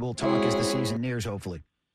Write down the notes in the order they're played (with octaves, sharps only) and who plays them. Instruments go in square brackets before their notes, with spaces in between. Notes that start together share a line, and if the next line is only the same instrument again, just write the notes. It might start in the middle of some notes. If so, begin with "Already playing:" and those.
[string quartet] G#3 C4 E4 F#4 G#4 C#5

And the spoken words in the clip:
We'll talk as the season nears, hopefully.